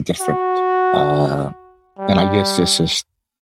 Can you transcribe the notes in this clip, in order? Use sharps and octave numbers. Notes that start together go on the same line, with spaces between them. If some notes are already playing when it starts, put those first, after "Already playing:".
F#4
G3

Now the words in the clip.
different. Uh, and I guess this is,